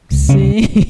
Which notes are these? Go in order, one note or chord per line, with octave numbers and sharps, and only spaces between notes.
C#2
C#3 C#4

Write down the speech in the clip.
Sim,